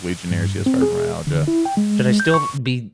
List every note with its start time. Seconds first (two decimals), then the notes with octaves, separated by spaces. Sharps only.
0.31 G2
0.66 C4
0.82 G#4
1.27 D3
1.48 E4
1.65 G5
1.77 G#3
2.06 G#3
2.20 G6
2.34 C#6